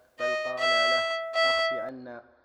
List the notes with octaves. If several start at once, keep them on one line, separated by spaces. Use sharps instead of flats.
D#5
E5
E5